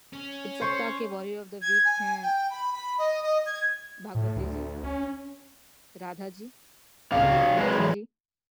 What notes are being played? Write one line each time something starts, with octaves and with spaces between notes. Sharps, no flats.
C#4
C5 C#5 C#6
G#6
G#5
G5
B5
B5
D#5
D#5
G#6
A2
D2
C#4
D#1 C#2 C3 F5 D6
G3 F#4
F#3 G#3 G#4 A#4 B4
A2 E3